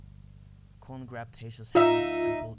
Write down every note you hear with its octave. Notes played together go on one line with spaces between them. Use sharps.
D#4 F4 E5